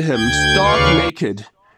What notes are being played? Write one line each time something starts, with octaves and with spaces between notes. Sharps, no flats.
D2 G5 G6 G#6
D#2 C#3 B4 D5 F5 C#6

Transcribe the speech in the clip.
him, stark naked,